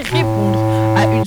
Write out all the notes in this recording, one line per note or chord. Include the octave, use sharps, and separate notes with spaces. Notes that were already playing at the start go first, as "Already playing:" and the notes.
B2
A2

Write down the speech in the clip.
répondre à une